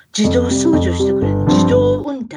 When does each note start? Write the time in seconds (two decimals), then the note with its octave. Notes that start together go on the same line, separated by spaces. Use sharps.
0.24 F2
0.49 C3 G3
0.73 F2
0.98 C3 G3
1.22 G1
1.46 G2 F3 C4
1.71 G1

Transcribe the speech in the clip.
自動操縦してくれるの、自動運転。